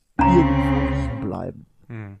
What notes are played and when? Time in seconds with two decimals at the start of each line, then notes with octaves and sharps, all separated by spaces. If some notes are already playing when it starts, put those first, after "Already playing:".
0.19 C#2 C#3 C4 C#4 A#5